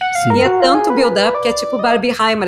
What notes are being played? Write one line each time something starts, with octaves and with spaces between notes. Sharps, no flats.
F#5
F5
A#4
F#4
F4
G#4
B4
A#4
B4
D5
D#5